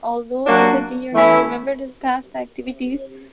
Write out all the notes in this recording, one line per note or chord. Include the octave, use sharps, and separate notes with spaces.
F#3 A#3 D4 F#4
E3 A3 C#4 E4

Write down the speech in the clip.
Although as a deer he remembered his past activities,